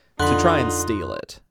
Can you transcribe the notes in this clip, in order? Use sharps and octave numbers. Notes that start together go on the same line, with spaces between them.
F2 D3 D#4 F4 B5 C6 F#6